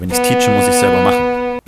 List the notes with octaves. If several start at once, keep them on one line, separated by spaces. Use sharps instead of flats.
B3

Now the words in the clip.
Wenn ich es teache, muss ich selber machen.